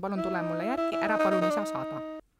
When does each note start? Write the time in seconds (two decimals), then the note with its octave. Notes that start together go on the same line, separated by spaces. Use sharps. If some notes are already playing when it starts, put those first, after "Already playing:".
0.17 E4
0.39 D#4
0.61 E4
0.77 E4
0.92 E4
1.08 D#4
1.19 D#4
1.30 D#4
1.41 D#4
1.50 D4
1.58 D#4